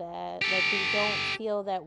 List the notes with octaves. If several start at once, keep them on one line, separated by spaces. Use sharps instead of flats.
G4 A4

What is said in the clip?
it. Like, we don't feel that